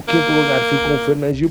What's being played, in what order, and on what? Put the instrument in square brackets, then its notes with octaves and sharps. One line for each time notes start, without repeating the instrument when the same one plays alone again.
[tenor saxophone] A#3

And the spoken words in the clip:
quinto lugar ficou o Fernandinho